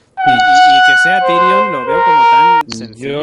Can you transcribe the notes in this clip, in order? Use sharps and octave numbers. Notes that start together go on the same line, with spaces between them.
F#5
C5
A#4